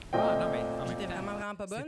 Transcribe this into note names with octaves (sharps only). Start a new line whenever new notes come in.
A#2 A3 C4 D#5 G5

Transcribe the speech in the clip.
Ah non, mais en même J'étais temps, vraiment, vraiment pas c'est bonne.